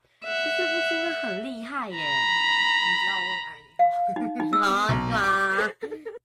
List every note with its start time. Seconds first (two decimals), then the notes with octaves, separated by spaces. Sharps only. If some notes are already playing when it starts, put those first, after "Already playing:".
0.24 E5 F#5
1.96 A#5 B5
3.79 F5
4.16 D#4
4.40 D#4
4.53 E6
4.89 B1
5.24 D6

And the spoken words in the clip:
所以这部真的很厉害耶，真的，你知道我很爱你哈， 好是吗？